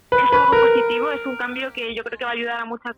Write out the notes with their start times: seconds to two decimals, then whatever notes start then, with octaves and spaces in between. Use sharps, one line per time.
0.12 B4
0.32 B4
0.52 A#4